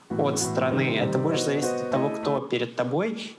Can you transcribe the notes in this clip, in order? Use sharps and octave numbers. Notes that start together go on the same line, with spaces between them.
A2 E3 B3 F#4
A2 E3 B3 F#4
C3 D#3 G3 C4
C3 D#3 G3 C4
B3 F#4 C5 D#5
B3 F#4 C5 D#5
A3 E4 A4 D#5
A3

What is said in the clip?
от страны. Это больше зависит от того, кто перед тобой.